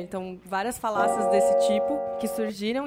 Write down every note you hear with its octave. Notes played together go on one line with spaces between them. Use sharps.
F#3 A#3 G4